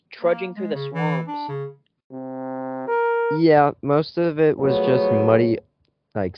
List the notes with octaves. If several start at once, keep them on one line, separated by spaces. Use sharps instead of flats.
A#3
G#3
C#3
E3
D4
C#3
C3
A#4
F3 F#3 A3 B3 G#4 C#5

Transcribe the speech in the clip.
trudging through the swamps, yeah, most of it was just muddy, like